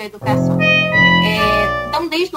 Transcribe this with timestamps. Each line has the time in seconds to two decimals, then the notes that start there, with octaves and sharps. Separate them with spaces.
0.22 F1 C3
0.60 D#5
0.93 F1 B5
1.38 B1 D5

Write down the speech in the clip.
à educação. É, então, desde